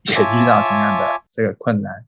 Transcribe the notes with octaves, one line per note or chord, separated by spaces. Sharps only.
F4 C#5 E5 G#5 A5 D6